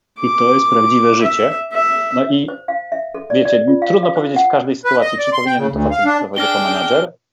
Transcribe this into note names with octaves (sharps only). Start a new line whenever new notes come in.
D6
E5
E5
C5
F5
E5
A4
D5
D5
F4
F5
F5
C5
F#5
B4
D#5
D5
C6
G5
C#3
D2
F5
D4
D4 G#4 G5 F6 A#6 G7